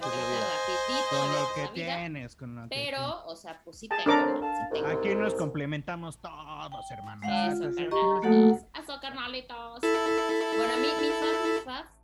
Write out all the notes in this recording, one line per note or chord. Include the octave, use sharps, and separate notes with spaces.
C5 D#5 G#5
G#4 A5
C#3 A3 C4 D4 A#4 D6
F5 A5
C2 G#2
G5
G#3 F5 F#5
F4
G4 D#5 A#5 C#6
A3 A#3 F#4 A4 F#5
E4 A4